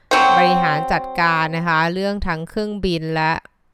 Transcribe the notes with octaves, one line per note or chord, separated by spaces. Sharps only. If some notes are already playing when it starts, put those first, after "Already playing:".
F#3 C4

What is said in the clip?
บริหารจัดการนะคะ เรื่องทั้งเครื่องบินและ